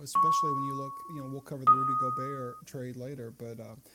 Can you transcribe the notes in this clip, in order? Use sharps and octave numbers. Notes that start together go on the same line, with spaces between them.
C#6
D#6